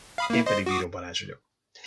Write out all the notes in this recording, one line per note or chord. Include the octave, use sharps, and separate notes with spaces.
F5 B5 D#6
A#3 E4
C5 D#5 C6
F#4 D6 D#6